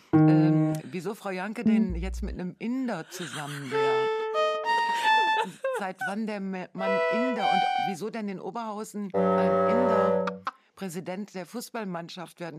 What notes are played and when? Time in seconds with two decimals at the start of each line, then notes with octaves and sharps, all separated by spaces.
0.13 D#3
1.66 A3
1.89 A#1
3.72 A4
4.35 D#5
4.65 A#5
5.04 A5
6.80 B4 E5
7.39 F#5 G5
9.15 G2 F#3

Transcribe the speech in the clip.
ähm, wieso Frau Janke denn jetzt mit einem Inder zusammen wäre. Und seit wann der Mann Inder und wieso denn in Oberhausen ein Inder Präsident der Fußballmannschaft werden?